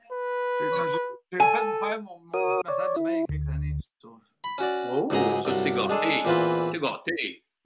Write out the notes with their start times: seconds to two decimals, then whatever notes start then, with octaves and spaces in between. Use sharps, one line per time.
0.12 B4
1.40 A4 G#5
2.34 F#4 A#4 C#5 D#6
2.68 C#5 D5
2.96 E4
3.29 D2
4.44 B5
4.58 C#4 F#4 D5
5.10 C#2 G#2 F#3 G#4 A#5
5.45 C2 G2 F#3
5.90 G#3 D4 G#4 A4
6.25 E2 A#2 E3 C4 F4 B4